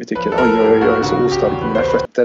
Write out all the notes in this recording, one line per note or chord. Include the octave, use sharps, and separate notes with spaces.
F3 B4
A4
A#4
G#2 G4
F#4
C#3 F#4
G4
E2
B4
C5
B4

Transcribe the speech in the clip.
vi tycker att oj, oj, oj, jag är så ostadig på mina fötter